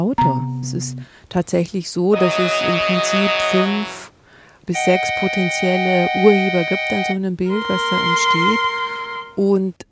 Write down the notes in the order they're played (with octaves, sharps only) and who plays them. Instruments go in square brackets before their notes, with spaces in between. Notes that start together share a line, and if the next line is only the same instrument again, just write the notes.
[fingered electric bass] C3 B3 [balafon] A#5
[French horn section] C#3 E3 F#3 [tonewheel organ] D#5
[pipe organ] D#5 F#5 G5
[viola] A#4 C6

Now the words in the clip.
Autor? Es ist tatsächlich so, dass es im Prinzip fünf bis sechs potenzielle Urheber gibt an so einem Bild, was da entsteht. Und